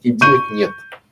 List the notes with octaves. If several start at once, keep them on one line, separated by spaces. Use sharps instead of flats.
C#6 G6 D#7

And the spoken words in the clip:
и денег нет.